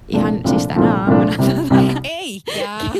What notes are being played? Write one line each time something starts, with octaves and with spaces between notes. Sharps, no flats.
C2 A#2 F3 A3 D4
C2 A#2 F3 A3 D4
C2 A#2 F3 A3 D4
C2 A#2 F3 A3 D4
C2 C3 G3
C2 C3 G3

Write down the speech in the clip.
Ihan siis tänä aamuna. Eikä.